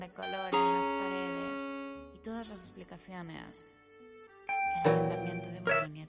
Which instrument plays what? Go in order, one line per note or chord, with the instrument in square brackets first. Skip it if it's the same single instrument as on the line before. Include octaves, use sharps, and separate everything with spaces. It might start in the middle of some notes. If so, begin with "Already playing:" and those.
[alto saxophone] G5
[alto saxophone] C#4 [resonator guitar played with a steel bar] G#4 A#5
[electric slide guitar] G5
[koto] A#2 E3 F#3
[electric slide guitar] A#4 C#5 E5